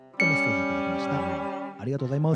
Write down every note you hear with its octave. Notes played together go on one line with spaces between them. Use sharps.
G3 C#4 C#7